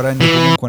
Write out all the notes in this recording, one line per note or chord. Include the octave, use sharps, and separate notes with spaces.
E3